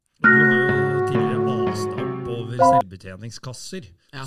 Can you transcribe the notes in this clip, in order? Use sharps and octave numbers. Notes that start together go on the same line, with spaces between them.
A3 F#4 F6 F#6 A#6
G#2
A2 D3
G#2 F#3
C3
C4 C5 F5 B5